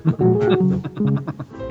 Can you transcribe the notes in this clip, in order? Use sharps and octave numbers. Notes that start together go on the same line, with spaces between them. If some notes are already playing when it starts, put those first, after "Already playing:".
A#2 F3 G#3 F#4
G#4
F#4
C#3 F#3
C#3 G#3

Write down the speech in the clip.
Kuramoto.